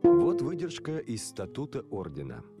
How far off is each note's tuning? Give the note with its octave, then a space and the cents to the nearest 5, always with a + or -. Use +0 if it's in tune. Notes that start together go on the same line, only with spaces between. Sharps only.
F4 -25